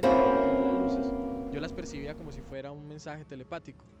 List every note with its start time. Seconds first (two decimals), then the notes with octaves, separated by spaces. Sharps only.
0.03 A#3 C4 C#4 E4 F#4 B4